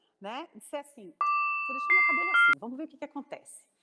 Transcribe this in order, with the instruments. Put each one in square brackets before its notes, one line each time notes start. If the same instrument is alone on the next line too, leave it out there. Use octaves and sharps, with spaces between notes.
[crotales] D6
C7
F6